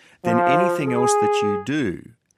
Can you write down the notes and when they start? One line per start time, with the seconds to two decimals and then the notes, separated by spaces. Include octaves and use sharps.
0.25 F3
0.86 G#4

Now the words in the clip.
then anything else that you do